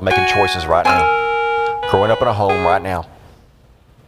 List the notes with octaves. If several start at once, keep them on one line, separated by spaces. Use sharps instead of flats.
F#4 G#5
C4 G#5 E6 F6
A#4
B4
G#4